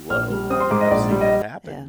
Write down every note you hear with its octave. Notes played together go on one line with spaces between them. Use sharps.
A#1 F6
G3
C4 D#6
C6
G#2 D6
D#5
A#1 D5
G3
D#5